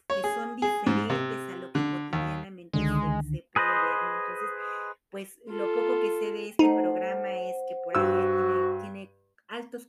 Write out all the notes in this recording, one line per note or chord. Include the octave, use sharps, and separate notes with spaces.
C#5
G#4
G#4
G#2
C3
D3
D#2
C#2 D3 D#3 G#3
G#4 B4 C5 D#5
F4 A4
A3 D#4 C5 F#5
G2 F#4 E6